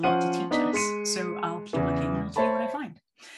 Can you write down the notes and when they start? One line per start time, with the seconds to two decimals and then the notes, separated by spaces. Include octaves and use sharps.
0.03 F3 C#4 C5 F#5 D#7
0.51 B3 D4 D#4 B6
0.73 G#3 C6 C#7 D#7
1.73 E2 C#3 E3
2.36 C5 C#5 E5 A5 B5